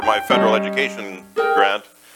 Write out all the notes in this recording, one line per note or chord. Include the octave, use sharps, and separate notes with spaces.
G5
G3 C#4 D#5 A5
G#4 A#4 G5